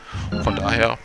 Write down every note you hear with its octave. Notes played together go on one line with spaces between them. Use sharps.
D2 G2
E2 C#3 F3 G#3 A3 F6
D4 G5 E6
C#4